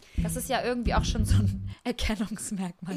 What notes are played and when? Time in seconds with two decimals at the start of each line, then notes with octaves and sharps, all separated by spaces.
0.18 E3
0.86 E3
0.97 D3
1.08 D3
1.19 G2
1.30 G2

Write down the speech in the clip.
das ist ja irgendwie auch schon so ein Erkennungsmerkmal.